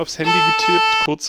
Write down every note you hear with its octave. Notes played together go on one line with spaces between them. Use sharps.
A4
A4